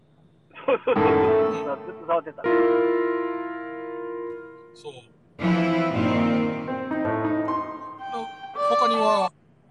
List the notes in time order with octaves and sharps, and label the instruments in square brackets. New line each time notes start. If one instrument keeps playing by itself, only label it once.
[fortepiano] F#2 A2 D#3 [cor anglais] A4
[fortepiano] A3
[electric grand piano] E4 F4 A#4
[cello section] E3 F3 C4 E4
G2 A#2 D#3 C4
[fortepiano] C4
D#4
A2
D#4
C6
[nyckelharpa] G5
D5
A5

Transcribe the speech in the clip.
そうそうそうそうそう、ずっと触ってたね。そう。の他には、